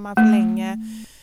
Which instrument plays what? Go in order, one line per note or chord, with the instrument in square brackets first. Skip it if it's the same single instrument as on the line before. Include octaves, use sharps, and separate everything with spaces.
[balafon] A3